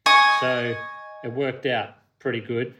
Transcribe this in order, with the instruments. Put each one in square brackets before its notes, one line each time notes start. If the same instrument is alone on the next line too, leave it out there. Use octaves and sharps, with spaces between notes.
[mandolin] D#5 G#5 C#6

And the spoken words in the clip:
So it worked out pretty good.